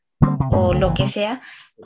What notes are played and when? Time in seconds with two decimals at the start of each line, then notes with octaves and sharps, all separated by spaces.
0.22 D3 G3 A#3 C4
0.40 C3
0.51 F#2 A2 G#3 A#3
0.71 C#2 D3 A3
0.83 F#1 C3 E3
0.99 C3 G3 G#3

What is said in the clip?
o lo que sea,